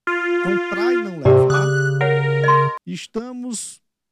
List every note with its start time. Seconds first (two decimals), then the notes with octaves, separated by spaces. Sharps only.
0.07 F4
1.25 G#2 C3 G4 A#4 D5
1.50 C#3 D6 D#6 F#6
2.01 A#4 C#5 F#5
2.44 D#5 C6